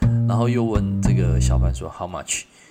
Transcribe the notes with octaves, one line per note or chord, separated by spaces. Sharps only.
A#2
G2
B1